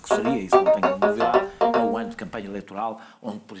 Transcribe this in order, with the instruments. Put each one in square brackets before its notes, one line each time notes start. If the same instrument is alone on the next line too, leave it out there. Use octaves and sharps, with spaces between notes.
[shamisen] G#3
A#3
G4
D#4
C#4
G#3
F3
G3
A#3
A#3